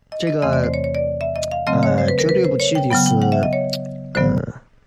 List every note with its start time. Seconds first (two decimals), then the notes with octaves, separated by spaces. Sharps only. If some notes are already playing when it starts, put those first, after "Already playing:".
0.12 D#5
0.27 D#5
0.42 E2 C3 E3 A3 C4 D#5
0.53 D5
0.64 C5
0.74 C#5
0.84 C#5
0.95 D5
1.21 E5
1.36 D#5
1.51 F5
1.67 C#3 F#3 A3 C4 D#5
1.83 C#5
1.98 C5
2.08 B4
2.19 A#4
2.29 B4
2.45 C5
2.60 C#5
2.75 G5
2.90 C#3 F#3 B3 G5
3.06 G5
3.22 F#5
3.32 E5
3.43 D#5
3.53 C#5
4.15 D3 F#3 B3 C5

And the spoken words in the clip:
这个，呃，绝对不去的是，呃，